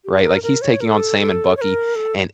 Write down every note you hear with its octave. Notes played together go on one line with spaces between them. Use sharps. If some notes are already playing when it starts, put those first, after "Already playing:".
G4
A#4
A#4
C#5
A#4
A4
A4
C#5
A#4
A4